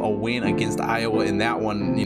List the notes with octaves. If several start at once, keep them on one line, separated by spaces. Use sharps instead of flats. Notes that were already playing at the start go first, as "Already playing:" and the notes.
Already playing: F3 A3 C4
D3 F3 A3
E3 B3 E4 G4
C3 F3 C4